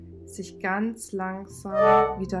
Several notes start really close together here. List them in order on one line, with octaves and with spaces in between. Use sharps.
D#5 D5 A4 F#5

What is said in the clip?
sich ganz langsam wieder